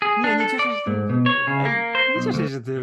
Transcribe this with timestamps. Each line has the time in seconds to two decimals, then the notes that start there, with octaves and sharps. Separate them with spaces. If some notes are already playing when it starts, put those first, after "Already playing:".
0.02 G#4
0.24 D4
0.40 A4
0.59 D5
0.87 G#2
1.10 B2
1.26 C#5
1.47 C#3
1.65 A#3
1.95 C5
2.16 B1
2.34 D2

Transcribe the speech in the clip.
Nie, nie cieszę się tym. Ej, nie cieszę się tym.